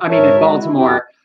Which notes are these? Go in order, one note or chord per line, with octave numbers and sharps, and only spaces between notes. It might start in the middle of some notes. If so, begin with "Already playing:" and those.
G#2 A#4 C#5 E5 A5
G#3 F#4
E4
F2 E4 F#4 G4 G5